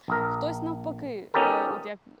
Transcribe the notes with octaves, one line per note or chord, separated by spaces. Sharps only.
A#1 A#4
B3 C#4 D#4 G4 A4 A#4